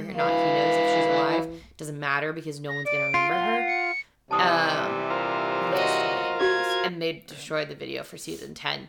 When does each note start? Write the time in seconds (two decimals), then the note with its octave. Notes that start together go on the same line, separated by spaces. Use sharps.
0.17 E3 B4 F5
2.69 A#6
2.86 D5 D7
3.14 F4 C6
3.31 F#5 C6
3.68 C#7
4.31 C3 E3 G3 A5 D#6
5.10 F4 A#4 C5
5.72 F#4 C#5 D#5
6.40 F#4 G4 F5 G#6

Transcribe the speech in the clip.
Mm-hmm. or not he knows if she's alive. Doesn't matter because no one's going to remember her. Um, And they destroy the videos. and they destroy the video for season 10.